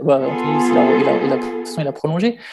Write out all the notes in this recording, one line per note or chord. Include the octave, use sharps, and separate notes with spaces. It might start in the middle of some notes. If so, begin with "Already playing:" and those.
B3 F4 G#4 A4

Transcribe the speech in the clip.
Anthony Davis, il a, il, a, il, a, il a prolongé.